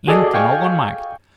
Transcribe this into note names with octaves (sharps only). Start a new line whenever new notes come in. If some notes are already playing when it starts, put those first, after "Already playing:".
F#4 G#4 A4 D5 D#5
F5 G5 G#5 C#6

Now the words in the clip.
inte någon makt,